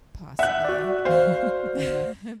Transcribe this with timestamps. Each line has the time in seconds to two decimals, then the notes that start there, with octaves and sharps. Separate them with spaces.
0.39 E5 F#5 F#6
0.64 F#4 D5
1.05 C5 F5